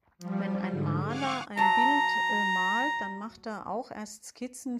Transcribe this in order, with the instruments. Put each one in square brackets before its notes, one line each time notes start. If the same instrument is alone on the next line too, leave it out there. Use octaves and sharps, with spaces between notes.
[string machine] F3 G3
G#2 D3
F5 F#5 G#5 C#6 D6 F6
[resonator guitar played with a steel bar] F#3 A5 [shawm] A#5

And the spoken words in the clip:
wenn ein Maler ein Bild äh, malt, dann macht er auch erst Skizzen.